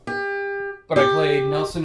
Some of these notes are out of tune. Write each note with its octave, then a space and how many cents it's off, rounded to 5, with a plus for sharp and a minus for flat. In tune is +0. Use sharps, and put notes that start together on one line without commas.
G4 +30
G4 +15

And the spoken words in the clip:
but I played Nelson